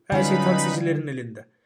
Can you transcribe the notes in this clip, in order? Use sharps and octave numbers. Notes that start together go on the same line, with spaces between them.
D3 F#3 G3 C#4 D#4 F4 B4 B5